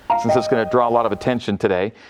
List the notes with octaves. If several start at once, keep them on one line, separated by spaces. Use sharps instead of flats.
F5 A#5
D#5 G5